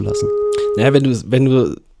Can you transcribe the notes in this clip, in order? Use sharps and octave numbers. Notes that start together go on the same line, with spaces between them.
G#4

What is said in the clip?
lassen. Naja, wenn du, wenn du